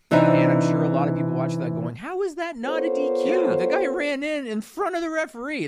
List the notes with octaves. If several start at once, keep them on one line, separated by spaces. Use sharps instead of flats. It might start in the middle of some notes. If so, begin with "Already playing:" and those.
C3 E3 C4 D4 D#4
B3 F4 A4 A#4 C5 C#5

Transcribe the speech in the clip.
And I'm sure a lot of people watch that going, How is that not a DQ? Yeah. The guy ran in in front of the referee.